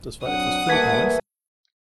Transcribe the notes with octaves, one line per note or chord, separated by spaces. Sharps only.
F#3 C4 D4 F#5 D#6
E3 G3 A3 A#3 B4 G#6 B6